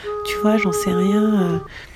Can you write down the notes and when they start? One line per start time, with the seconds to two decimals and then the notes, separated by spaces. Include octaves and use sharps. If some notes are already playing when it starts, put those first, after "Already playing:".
0.04 G#4
1.35 G4
1.50 G4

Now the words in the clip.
Tu vois, j'en sais rien. Euh,